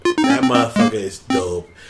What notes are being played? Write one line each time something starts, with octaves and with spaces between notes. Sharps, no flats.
F4
D#4
C4
C#4
C4
C4
G#3
A#3
C4